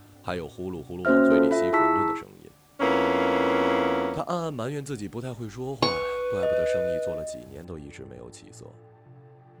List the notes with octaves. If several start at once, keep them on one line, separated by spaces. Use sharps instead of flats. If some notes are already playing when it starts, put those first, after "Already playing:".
A#3 C#4 F#4 C5 E5 F6
F4 A4
F4 E5
E4 G#4 A5 C#6 E6 B6
F2 A#3 B3 C#4 E4
B4 C#6
D#5